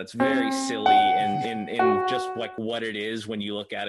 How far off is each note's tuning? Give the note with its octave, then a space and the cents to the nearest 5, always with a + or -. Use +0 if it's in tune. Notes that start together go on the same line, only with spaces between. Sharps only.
C4 +40
F#5 +25
F#4 +5